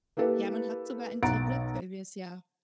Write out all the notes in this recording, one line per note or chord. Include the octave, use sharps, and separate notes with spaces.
A#3 E4 G4 A4 B4
B1 F#5 A#5 A6 D7